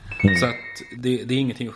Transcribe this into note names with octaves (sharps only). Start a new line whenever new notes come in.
E7
C#7
A#6
C#7
C7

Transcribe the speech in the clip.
Mm. Så att det, det, är ingenting.